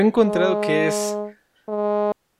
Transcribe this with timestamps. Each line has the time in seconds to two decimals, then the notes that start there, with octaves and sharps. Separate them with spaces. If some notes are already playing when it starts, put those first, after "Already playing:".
0.23 G#3
1.69 G#3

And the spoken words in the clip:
encontrado que es